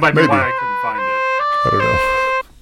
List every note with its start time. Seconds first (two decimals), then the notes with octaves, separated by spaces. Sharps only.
0.18 C5
0.30 D5
0.42 C5
0.59 B4
0.94 B4
0.99 C5
1.39 D5
1.80 C5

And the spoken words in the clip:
might be maybe. why I couldn't find it. I don't know.